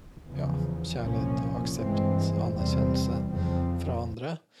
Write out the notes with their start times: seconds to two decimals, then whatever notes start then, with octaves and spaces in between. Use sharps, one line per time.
0.27 E2 C#3 F3
1.02 C2 A#2 F3 A#3 C#4
1.77 G2 E3 G#3 C4
2.53 E2 C3 G3 C4
3.28 F2 C#3 F3 C4